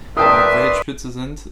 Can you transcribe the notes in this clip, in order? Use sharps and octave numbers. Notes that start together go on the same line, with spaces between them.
D4 A#4 B4 E5 G5 A5 C6 D#6